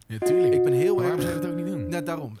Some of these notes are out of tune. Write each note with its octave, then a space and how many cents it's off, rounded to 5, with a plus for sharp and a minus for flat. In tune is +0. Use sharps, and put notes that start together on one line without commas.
F#4 -35 D#5 +0 F#5 -25
D4 +0 C5 -25